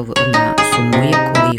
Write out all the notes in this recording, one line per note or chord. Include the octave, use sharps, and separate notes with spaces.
C#5
D#4
G#4
G#4
C3
D#4
E4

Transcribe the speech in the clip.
вона сумує, коли їй